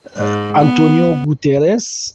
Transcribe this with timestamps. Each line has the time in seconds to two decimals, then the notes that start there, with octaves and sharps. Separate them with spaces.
0.17 G#2
0.59 B3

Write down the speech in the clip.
Antonio Guterres,